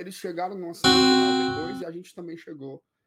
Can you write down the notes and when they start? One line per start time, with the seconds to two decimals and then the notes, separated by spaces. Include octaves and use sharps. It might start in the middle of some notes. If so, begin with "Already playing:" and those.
0.84 C4 F#4